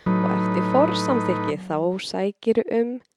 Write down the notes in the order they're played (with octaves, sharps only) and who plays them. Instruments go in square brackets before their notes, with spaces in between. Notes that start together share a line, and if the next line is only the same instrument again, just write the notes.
[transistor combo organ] A2 D#4 B4 [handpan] F#3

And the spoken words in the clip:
Og eftir forsamþykki þá sækir um